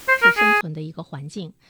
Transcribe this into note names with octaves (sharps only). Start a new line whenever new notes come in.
C5
A#4
G#4